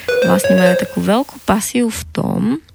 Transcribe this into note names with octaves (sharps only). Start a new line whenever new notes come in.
B4
C5
C#5
C#5
C5